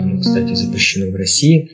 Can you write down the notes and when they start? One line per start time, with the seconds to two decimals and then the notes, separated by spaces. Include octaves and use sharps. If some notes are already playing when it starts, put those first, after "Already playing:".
Already playing: C3 F#3
0.26 A#3